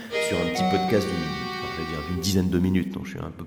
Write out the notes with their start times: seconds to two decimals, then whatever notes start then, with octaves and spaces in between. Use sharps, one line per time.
0.11 G#4 A#4 D#5
0.55 F#3 F#5
0.89 F#4 G4